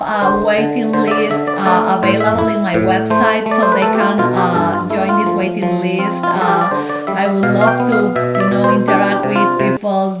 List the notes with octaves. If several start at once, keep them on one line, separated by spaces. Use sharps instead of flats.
B4
D3 C5
D3
D3 C5
E5
D5
D3 E5
D5
A3 D5
A2 C5
E5
E4
A2
A3 C5
A3
D5
C5
B4
A3 A4
G4
F4
B2 F4
G4
G2 A4
F4
A3 E4
F4
F3
F3
C4 F4
F4
G3
A4
G4
D5
D3 C5
D5
G3 E5
E5
B2 F5
F5
G5
B3
F5
B2 E5
E5
D5
B2
C5
D4 G4
G4
C3
F4
C3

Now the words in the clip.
a waiting list uh, available Yes. in my website so they can uh, join this waiting list. I would love to, you know, interact with people